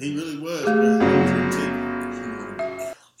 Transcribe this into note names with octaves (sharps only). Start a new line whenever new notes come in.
A3 G4 G#4
G1 C#3 F#3 F#5
E5